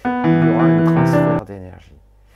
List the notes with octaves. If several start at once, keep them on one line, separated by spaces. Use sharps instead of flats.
B3
E3
E3
E3
E3
C3
D4